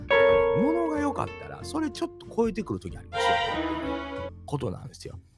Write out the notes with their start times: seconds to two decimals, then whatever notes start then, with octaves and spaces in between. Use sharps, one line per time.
0.11 A4 A#4 C#5 B5
3.16 A#4 C5 F5 G5 A#5 B5
3.49 E3 D#4 B4
3.88 C#4 B4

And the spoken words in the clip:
やっぱね、物が良かったら、それちょっと超えてくる時ありますよねっていうことなんですよ。